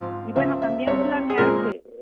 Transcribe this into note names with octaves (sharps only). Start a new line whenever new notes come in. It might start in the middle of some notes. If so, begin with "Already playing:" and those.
Already playing: G#2 F3 C4 F5
C#2 C#3 F3 C4 E5
E5
C2 C3 G3 C4 C#5
G#4
A#2 G#3 C4 A#4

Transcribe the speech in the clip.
Y bueno, también planear que